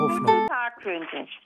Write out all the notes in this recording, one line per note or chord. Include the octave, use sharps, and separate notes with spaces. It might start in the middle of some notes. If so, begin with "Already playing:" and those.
Already playing: G#3 B3 D6
A4